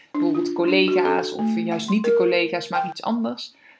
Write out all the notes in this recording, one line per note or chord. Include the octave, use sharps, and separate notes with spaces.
D4
F4
D4
F#4
A4
A3
F#5
C6
A#4
G5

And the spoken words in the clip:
Bijvoorbeeld collega's of juist niet de collega's, maar iets anders.